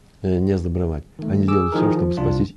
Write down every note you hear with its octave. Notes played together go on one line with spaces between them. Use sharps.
D#3 A3
G#4 D6 E6
D#3 F3 D#4 E4 G#4 A#4
F3
C2 D4 F4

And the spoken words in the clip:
э, не сдобровать. Они делают все, чтобы спастись